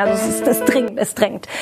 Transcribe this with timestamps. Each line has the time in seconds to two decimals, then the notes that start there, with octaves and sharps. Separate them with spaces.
0.05 A3 E5
0.24 E4
0.42 A3
0.61 B4